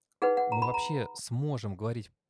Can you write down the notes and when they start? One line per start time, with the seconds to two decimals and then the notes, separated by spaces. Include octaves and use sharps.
0.22 D#4 G#4 B4 F#5
0.37 F#5
0.52 A#5
0.62 B5
0.74 A#5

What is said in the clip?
вообще сможем говорить